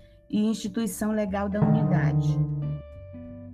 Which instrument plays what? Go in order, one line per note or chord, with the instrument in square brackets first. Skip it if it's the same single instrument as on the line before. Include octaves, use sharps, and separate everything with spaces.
[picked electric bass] D3 D#3